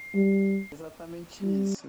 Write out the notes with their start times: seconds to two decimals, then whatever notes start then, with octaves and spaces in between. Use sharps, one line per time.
0.15 G3
1.42 G3